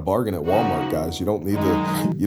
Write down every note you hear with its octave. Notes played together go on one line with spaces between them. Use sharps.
C#3 F3 A#3 D#4 F#4
F#2 D#3 G#3 D#4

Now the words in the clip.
bargain at Walmart, guys. You don't need to, you